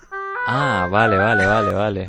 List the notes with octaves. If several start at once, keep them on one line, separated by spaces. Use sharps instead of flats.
G4
B4
D#5
C5
F#5
E5
G5
F#5
D#5